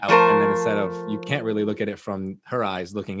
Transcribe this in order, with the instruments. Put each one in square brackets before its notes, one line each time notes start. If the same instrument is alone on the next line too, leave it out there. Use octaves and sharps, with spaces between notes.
[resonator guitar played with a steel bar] F3 A3 A#4 C5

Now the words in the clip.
out and then instead of you can't really look at it from her eyes looking